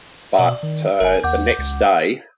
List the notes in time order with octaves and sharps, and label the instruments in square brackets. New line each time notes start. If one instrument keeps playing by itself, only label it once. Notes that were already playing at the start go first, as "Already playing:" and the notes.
[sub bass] B2 [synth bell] D5
[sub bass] D#3
[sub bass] F1 [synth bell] A#4 G#5
[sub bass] D#2 [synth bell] F#5 D6 G6
[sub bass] C#2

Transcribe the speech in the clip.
But uh, the next day,